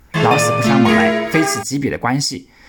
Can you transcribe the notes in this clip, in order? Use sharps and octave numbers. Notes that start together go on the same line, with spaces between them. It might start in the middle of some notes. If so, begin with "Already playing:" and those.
D#3 G#3 A6
A#2 D5 D#7
A3 F4
E4 G#4 A#4 G#6 C#7
G4